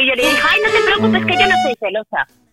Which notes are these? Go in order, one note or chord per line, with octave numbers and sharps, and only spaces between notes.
D5
G#4 A4
A2 A3
F#5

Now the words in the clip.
Y yo le dije, ay, no te preocupes que yo no soy celosa.